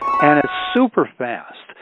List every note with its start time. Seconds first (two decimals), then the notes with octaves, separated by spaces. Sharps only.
0.01 C#6
0.07 E6
0.13 B5
0.19 F#5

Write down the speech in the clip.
and it's super fast.